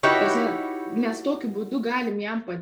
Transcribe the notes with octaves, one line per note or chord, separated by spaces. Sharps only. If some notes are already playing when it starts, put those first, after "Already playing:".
D#4 E4 F#4 G4 B4 C#5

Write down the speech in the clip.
Tarsi mes tokiu būdu galim jam